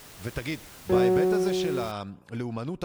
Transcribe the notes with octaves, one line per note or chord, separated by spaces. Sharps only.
F#3 F#4